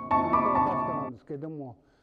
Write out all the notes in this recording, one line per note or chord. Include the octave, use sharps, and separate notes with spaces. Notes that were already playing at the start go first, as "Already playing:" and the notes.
Already playing: C#6
A5 C#6
B5 D6
A5 C#6